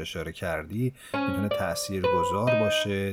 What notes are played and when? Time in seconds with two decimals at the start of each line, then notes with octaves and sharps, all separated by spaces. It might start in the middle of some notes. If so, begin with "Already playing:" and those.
1.14 C#4
1.51 D5
2.04 B4
2.47 D#4